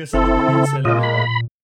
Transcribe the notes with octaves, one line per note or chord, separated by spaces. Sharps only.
F#1 C4 E4 A4
C#3
A#2 G#3 A#3 F4 D#5
B5